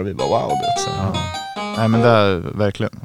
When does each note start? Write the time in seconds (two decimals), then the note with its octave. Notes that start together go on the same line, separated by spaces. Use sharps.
0.19 G#4
0.50 F#5
0.63 F5
0.76 G4
1.14 D#4
1.34 G5
1.56 G#3
1.74 D5
1.93 D#2